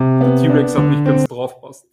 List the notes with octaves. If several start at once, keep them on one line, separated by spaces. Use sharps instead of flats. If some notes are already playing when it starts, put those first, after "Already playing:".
Already playing: C3
B3
D4
D3
C4